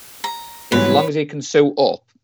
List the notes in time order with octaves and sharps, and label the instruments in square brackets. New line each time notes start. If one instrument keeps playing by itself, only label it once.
[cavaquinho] A#5
[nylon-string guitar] G#2 E3 F#3 [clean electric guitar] G3 B3 [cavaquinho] B4 [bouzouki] C#5